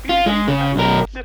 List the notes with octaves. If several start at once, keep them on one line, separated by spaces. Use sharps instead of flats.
F4
G#3
C#3
B1 A#4